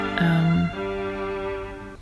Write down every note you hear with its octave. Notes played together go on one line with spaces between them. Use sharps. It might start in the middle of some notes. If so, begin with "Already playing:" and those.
Already playing: D3 G3 B3 D4 F5
G3 D4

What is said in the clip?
Um,